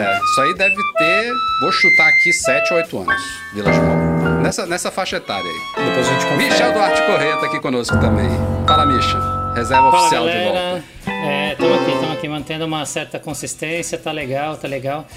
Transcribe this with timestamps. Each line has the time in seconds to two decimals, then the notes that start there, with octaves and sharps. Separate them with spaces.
0.03 F5
0.20 D#6
0.61 E7
0.76 D6
0.95 E5
1.29 E6
1.80 C7
2.44 E5
3.08 C#6 G6 A6
3.66 D#1 E2 D#4 C7
4.22 D#1 F6
5.27 C#6
5.77 F3 C#4 A4 E5
6.06 B4
6.50 D#4 D#5 G5
6.87 A#4 D#5 F5
7.24 D6
7.89 F#1 D2 F6
8.68 E6
9.74 A#5
11.07 G3 B4 A5
11.59 C3 C#4 F4 A4 B4 C5